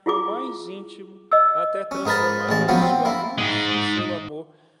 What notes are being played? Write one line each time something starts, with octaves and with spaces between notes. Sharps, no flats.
E4 F4 G#4 D6
D#5 E6
C#4
G#2 D#4 A#4 B4 A5
A1 G#3 A5
F3 F#3 A#3 B3 C#4
C4
A#3 E4
G#2 G#3